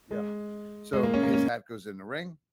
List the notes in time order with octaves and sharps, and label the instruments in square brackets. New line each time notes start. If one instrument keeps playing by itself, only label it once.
[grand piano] G#3
G#3
A#3
C#4
A#3
C#4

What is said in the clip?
yeah. So his hat goes in the ring.